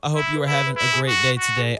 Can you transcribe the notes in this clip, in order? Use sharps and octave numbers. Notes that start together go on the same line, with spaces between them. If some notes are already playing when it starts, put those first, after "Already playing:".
E4
E4
E4
F#4
F#4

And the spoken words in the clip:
I hope you are having a great day today.